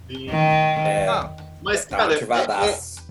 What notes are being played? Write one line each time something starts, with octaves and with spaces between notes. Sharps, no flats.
D#3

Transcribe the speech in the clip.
Sim. É, Ah, Mas, tá cara, é- é, motivadaço.